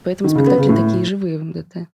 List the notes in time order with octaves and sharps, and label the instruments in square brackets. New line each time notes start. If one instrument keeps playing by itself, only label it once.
[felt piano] D#3
C#3
B3
C#3
A2